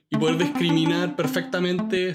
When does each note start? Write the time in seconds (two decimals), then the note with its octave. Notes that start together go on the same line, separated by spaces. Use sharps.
0.14 A3
0.28 C4
0.42 D4
0.55 C4
0.69 D4
0.77 C4
0.86 D4
1.24 C4
1.79 A3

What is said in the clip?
y poder discriminar perfectamente